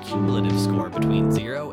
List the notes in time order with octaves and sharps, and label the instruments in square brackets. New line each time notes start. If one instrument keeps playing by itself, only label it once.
[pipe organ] A2 G3 D4 G4
D3 A3 E4 A4